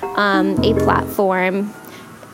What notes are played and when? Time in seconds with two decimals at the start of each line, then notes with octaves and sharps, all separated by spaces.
0.03 G4 F#5 A#5
0.34 D#4
0.57 F1
0.76 G4 G#4 D#5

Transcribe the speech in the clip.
um, a platform?